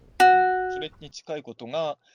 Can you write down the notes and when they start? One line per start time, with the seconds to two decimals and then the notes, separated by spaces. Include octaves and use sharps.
0.20 F#4